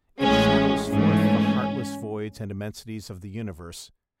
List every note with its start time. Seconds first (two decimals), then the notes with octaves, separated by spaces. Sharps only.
0.22 A1 A2 G#3 C#4
0.90 G#2 E3 A3 C#4